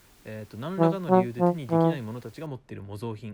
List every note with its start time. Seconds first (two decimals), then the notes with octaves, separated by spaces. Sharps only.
0.79 E3
1.10 F#3
1.40 F3
1.71 E3